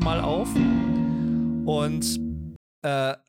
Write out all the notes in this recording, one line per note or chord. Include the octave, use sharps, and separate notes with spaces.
A1
D#2 E3 A#3 C#4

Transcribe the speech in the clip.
Mal auf. Und äh,